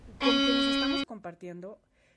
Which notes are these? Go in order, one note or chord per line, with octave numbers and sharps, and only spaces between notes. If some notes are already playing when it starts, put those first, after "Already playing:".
C#4